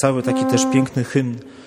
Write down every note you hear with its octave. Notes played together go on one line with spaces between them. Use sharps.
C4